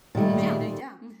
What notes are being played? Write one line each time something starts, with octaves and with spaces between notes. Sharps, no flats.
A#2 D#3 G3 A3